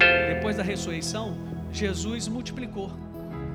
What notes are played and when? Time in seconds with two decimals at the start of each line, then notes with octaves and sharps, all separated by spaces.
0.01 F4 G4 A4 C5